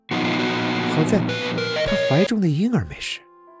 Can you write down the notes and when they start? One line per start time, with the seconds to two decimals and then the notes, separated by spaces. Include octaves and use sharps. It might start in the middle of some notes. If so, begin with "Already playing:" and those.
0.11 A#2 F3 B3 D#4 F#4
0.25 F4
0.39 F#4
1.29 B4
1.58 A#4
1.76 D#5
1.88 C#5